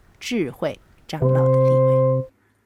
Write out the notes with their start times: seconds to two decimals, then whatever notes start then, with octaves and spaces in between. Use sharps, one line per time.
1.22 C3 C5